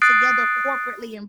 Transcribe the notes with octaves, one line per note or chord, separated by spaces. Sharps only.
D#6 F#6 A6 C7 D7